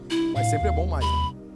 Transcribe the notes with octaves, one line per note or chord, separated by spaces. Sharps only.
E4
A2 F5
D#2
B5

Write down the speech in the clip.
mas sempre é bom mais, né?